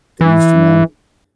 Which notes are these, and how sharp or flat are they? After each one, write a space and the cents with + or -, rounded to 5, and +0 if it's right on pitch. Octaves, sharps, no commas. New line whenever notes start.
E3 +0